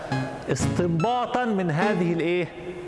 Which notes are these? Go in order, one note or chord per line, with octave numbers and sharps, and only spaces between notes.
C3 G#5
E2 A2 C#3
E6
A3 G#4